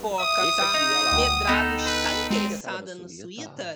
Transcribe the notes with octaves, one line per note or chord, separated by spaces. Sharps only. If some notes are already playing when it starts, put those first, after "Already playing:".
E5 D#6
D#4
D2 F#5 G5
B3 D#4 A4
B4
G#3 C4 D#7